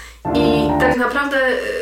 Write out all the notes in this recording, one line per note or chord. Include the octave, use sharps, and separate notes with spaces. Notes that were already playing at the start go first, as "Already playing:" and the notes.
D#2 D3 A3 D4 F4 F5 A5
G5 A#5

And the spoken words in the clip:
i tak naprawdę